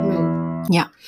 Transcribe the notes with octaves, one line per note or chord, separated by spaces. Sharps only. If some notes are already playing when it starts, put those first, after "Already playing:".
Already playing: E2 E3 E4
E3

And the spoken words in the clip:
mee. Ja.